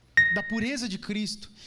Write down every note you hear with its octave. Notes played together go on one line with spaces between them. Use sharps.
A#6